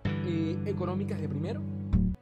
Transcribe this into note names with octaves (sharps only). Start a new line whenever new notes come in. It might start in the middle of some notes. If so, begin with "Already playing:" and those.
G2 D3 E3
D1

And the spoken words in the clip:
eh, económicas de primero